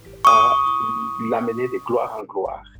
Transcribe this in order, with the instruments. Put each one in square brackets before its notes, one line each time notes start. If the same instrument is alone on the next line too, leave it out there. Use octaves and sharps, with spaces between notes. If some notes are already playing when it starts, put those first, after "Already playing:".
[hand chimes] C#6 D#6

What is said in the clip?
euh, l'amener de gloire en gloire.